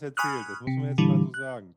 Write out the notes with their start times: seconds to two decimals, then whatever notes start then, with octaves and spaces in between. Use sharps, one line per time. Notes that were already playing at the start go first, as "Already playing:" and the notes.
0.17 G#5 B5 C#6 D#6 F6 F#6
0.67 C3
0.98 A#2 D3 E3 G3
1.34 F#6